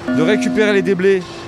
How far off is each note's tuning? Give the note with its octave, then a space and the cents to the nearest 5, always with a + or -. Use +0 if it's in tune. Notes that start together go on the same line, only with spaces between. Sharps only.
B3 +45 D#5 +0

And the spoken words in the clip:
de récupérer les déblais,